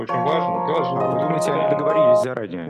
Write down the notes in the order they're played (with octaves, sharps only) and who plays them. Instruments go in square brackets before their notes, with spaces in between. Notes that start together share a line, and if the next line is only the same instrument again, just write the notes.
[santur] F3 C#5
F3
A#3
F4
G#3 D#5
F4
G#3
G#3
G#3 D#5